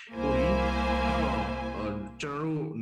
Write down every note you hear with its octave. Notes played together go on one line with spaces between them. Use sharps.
C2 A#3 E4 C5 G#5